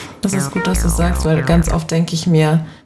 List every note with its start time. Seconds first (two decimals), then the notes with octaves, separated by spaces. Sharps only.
0.33 C#3
0.56 A#4
0.74 A1
1.01 C2
1.36 C3
1.52 B1
1.66 G1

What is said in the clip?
Das ist gut, dass du sagst, weil ganz oft denke ich mir,